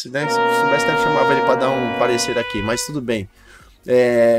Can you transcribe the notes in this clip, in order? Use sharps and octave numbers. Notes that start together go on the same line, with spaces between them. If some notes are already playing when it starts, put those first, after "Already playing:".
B2 A#3 C#4 A#4
B4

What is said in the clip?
né, se soubesse deve chamar ele para dar um parecer aqui, mas tudo bem. É,